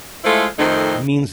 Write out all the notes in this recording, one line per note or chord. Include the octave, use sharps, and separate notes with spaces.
G#3 A3 E4 F4 A4 C5
F2 D#3 A3 C4 D#4